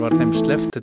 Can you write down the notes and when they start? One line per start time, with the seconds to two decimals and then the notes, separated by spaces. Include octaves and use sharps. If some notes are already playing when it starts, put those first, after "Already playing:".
Already playing: D#4
0.11 E3
0.35 A3